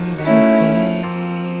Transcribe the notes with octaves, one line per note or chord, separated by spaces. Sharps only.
A3 C#4 E4